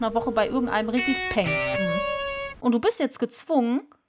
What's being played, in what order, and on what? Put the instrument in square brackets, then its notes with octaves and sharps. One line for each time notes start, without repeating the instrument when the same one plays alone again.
[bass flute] A#4
[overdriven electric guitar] F#4
[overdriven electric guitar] C3 G4 [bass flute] D5
[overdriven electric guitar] C#5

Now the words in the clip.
einer Woche bei irgendeinem richtig Peng. Mhm. Und du bist jetzt gezwungen,